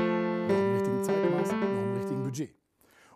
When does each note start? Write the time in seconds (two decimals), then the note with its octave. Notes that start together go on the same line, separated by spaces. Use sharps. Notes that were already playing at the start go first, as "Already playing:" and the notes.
Already playing: F3 A3
0.49 G3
1.09 G3
1.23 F3
1.38 G3
1.50 A3
1.62 G3